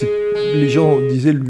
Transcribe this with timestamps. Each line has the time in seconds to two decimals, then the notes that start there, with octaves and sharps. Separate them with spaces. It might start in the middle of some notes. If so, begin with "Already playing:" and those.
Already playing: G#3
0.35 G#3